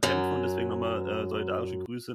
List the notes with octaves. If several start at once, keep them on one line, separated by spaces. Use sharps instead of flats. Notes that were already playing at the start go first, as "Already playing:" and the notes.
F#2 F#3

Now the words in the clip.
Kämpfen und deswegen nochmal äh, solidarische Grüße